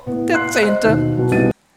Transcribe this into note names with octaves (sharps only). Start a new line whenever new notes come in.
A2 B3
F5 F#5 C6 F#6 C7
C5 D#5 F#6
D#2 B2 D#3
B2 F#3
B1 C3 G3 B3 A6 D#7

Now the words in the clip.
der Zehnte.